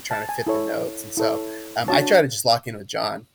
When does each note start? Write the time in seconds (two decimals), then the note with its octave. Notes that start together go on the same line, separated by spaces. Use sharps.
0.11 A5
0.29 G#5
0.47 E4 A4 C#5
1.17 E4 A4 C#5
1.88 D4 F#4 C#5 A5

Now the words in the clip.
trying to fit the notes, and so um, I try to just lock in with Jon.